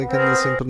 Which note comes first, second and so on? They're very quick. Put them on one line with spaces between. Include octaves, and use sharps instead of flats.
B3 C4 C5 A#4 G#4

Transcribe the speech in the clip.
é que anda sempre